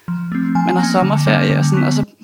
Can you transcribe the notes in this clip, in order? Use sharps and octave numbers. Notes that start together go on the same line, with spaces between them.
F3
A3 C4
F3 G#5
A#3 C#4
D3
G3 A#3 C#4
D3
F#3 B3